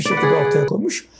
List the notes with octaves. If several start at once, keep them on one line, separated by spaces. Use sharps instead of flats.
D5
B4
F#5
G#4